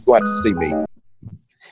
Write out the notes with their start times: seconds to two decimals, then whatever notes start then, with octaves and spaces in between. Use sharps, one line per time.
0.19 G#3 B4 D#6 F#6
0.40 E2
0.55 G#4 G5 G#5
0.69 A3 D#4 G4 C#5 D#5 F5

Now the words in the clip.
going to to see me.